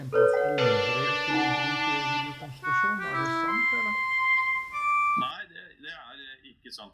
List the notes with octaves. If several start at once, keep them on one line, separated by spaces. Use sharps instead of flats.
A4 B4 C#5
C#5 F#5
D4 A#4 B4 D5
D#4 F#5
F#4
G4
E4
C6
D6